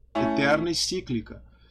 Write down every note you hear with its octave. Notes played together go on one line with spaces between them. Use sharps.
A3 C#4 E4